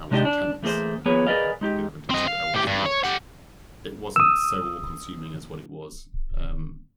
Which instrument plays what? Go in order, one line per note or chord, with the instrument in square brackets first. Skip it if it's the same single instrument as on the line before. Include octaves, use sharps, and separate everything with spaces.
[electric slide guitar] C3 G#3 D4 D#4 G4 D#5
D4
E3 A3 A#3 G#4 C5
F3 A#3 B3 G#4 B4 C#5
G#4 A#4 B4 D5 D#5 F5
G#3 D#4 G4
[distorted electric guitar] C4 D#5
F5
A2 G4
G2
C#5
G4 F#5
[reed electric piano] D#6 E6